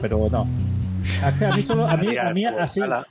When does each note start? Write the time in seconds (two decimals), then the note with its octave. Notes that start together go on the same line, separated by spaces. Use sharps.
0.12 E2
0.35 B2
0.59 F#2
0.82 F#2
1.03 F#2
1.26 C#3
1.50 C#4
1.73 D#3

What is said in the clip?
pero no. Es que a mí solo, a mí, a mí así, Ojalá.